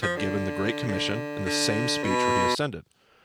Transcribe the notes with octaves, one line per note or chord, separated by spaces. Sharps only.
F3
D3
D3
D3
B2